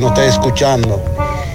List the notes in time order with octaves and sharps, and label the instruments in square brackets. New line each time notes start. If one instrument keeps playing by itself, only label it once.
[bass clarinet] G3 [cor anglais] D#4
[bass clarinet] G3
F#3
F#3
[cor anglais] D4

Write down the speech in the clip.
nos esté escuchando.